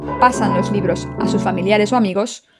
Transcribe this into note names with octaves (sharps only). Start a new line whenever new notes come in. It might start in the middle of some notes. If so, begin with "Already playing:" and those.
Already playing: D2
B4
C5
C3 F#3 A3
B4
D2
C3 F#3 A3